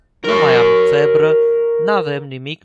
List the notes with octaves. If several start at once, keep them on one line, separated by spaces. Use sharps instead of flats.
A#4 C#5